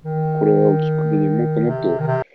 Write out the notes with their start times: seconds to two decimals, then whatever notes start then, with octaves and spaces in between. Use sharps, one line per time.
0.05 D#3
1.67 C3
2.00 D#3
2.07 C3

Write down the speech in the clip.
これをきっかけにもっともっと